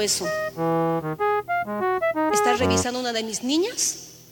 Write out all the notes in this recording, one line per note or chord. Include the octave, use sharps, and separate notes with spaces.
D#5
E3
D#3
G#4
F5
G#3
F#4
E5
D#4
G#4
F#2